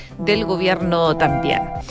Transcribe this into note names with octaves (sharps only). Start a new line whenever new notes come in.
E3
E3
F5 G5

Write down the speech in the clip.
del gobierno también.